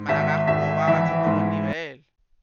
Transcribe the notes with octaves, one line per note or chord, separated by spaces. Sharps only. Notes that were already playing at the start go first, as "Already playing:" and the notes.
Already playing: G#2
G#1 E5
G#1 E5
E3 E5
G#2